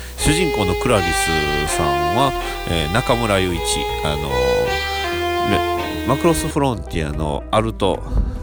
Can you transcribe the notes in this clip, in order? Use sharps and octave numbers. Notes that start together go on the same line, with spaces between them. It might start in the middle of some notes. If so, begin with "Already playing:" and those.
G#4
G4
F4
G4
G#4
B4
G4
F4
D#4